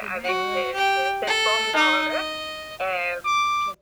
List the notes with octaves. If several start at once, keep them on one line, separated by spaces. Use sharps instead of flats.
F#4
G4 G5
A4
D#4
D#5
D6